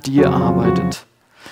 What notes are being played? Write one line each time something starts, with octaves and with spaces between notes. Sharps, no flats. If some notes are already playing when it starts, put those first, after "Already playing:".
F2 C#3 F#3 F#4
F4
F#4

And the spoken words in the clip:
dir arbeitet.